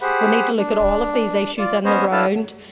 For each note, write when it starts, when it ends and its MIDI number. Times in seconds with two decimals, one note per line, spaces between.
0.01 0.49 67
0.01 0.49 68
0.01 0.49 72
0.01 0.49 78
0.01 0.49 83
0.58 1.51 62
1.58 1.77 65
1.58 1.77 74
1.85 2.05 59
1.85 2.05 61
1.85 2.05 72
1.85 2.05 73
1.85 2.05 75
2.12 2.25 62
2.12 2.25 64
2.12 2.25 69
2.12 2.25 71
2.12 2.25 77
2.12 2.25 81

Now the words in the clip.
We need to look at all of these issues in the round